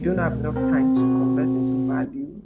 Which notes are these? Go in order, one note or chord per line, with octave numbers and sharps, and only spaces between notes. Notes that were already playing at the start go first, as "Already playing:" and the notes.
Already playing: C#2 G#3 B3 A#4
B2
C4 A#4
B2 F#4